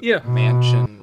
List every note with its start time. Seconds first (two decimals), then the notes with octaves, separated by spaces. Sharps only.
0.26 B2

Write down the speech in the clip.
Yeah. mansion